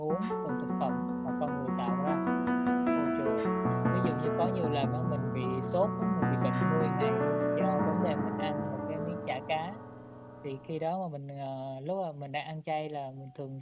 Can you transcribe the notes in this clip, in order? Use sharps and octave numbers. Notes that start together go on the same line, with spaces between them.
F#3
A4
B3
F#3
B3
B3
B3
B3
F#3
F#3
E4
B3
B3
B3
E4
E4
A3
F#3
B2
B2
B2
A3
B2
B2
B2
F#3
A3
F#3
A3
F#3
F#3
B2
F#3
F#3
F#3
A3
D4
D4
F#3
G#2
A3
G#2
D4
G#2
D4
A3